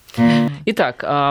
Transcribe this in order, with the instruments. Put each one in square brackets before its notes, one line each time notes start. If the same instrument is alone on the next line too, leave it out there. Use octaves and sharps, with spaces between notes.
[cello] A#2